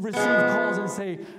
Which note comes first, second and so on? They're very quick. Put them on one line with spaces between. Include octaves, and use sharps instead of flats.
B3 G#3 F3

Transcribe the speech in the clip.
receive calls and say,